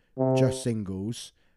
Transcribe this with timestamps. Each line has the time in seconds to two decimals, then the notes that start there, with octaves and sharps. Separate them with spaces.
0.18 C3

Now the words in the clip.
just singles.